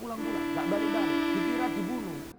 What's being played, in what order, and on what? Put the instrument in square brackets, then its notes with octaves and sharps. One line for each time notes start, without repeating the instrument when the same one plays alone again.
[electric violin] D4 E4